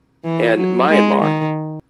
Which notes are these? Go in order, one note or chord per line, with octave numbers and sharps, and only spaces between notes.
E3
F#3
G#3
D#3